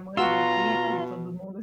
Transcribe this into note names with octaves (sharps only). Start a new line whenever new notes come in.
B2 F4 F#4 A#5 E6